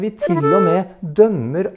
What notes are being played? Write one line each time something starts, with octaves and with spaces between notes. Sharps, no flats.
D5
F4
E4
A4